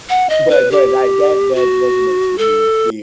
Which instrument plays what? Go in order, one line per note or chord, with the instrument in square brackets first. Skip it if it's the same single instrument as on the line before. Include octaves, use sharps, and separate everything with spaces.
[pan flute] F#5
D#5
B4
G4
F#4
A4